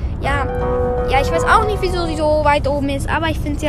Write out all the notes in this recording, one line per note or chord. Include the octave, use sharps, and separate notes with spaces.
B2
G5
F#3 B3 D#4
B2 D#5
D#5
C5
F#3 B3 D#4 B4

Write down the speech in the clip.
Ja, ja, ich weiß auch nicht, wieso sie so weit oben ist, aber ich finde sie